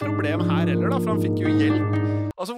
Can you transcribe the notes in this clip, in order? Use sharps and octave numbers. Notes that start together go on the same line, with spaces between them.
G#2 D4
F3
A#3
G#2
G#2 D#4
D4
G#2
D#4